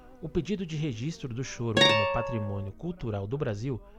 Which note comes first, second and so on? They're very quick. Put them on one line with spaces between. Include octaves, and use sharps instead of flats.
C#5 A#5 D6 A5